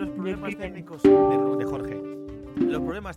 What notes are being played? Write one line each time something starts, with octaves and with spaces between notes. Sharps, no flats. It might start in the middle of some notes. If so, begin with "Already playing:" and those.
Already playing: D4
D4 G4
D4
C4 F4